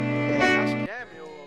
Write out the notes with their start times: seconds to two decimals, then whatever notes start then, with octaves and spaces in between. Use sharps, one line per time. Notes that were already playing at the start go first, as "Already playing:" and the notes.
Already playing: B2 A3 D4
0.40 F#4